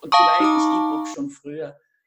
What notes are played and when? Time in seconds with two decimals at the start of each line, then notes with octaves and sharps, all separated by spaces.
0.12 F5 A5 C#6 D#6
0.40 D#4 D6